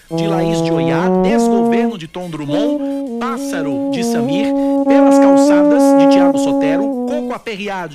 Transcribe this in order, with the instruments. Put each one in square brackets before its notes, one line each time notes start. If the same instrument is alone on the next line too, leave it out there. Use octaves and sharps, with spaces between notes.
[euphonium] E3
F#3
A#3
D4
C#4
A#3
C#4
A#3
C#4
C#4
D4
C#4
C#4
B3